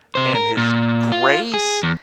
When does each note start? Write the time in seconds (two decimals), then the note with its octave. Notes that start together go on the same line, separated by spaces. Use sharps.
0.15 C3 C5
0.35 A#4
0.57 A#2
1.12 F4
1.54 G#4
1.83 E2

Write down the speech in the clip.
and his grace